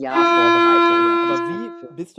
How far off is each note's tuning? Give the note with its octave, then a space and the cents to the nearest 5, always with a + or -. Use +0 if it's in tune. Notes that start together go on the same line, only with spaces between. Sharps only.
F4 -40